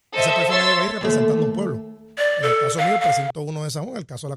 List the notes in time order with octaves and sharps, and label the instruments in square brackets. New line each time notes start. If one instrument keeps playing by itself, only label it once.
[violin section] A4 C5 D#5 E5
A4 C#5 E5 C6 E6 A6
[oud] D#2 A3
[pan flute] D5
A4
F5
F5